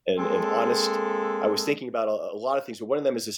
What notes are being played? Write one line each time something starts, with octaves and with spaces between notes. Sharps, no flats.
G#3 A#3 C4 A4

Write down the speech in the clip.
and, and honest I was thinking about a, a lot of things, but one of them is this